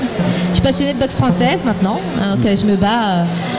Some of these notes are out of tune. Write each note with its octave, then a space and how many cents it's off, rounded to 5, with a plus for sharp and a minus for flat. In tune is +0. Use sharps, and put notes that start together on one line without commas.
F3 +45
F3 +30